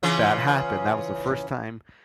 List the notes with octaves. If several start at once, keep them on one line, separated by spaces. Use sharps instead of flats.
C#3 E3 F4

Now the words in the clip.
that happened. That was the first time